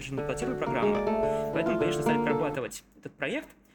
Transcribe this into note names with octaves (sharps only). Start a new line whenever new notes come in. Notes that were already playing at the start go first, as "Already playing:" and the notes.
D3
F#4
A#3
G#3
D5
A3
D3
E3
F4
D3
A#3
A4